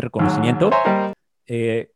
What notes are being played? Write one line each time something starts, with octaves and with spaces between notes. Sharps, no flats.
D#2 G#2 F#3
C5 C#5 E5 G#5 A#5 C6
G3 A#3 G4 A#4 C5 D#5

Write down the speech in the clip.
reconocimiento, eh,